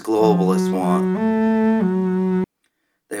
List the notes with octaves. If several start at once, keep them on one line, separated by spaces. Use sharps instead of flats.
F3
F#3
F#3
A3
F#3